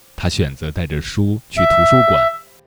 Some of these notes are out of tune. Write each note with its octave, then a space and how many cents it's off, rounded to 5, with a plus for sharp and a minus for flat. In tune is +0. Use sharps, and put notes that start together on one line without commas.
E5 +10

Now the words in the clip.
他选择带着书去图书馆；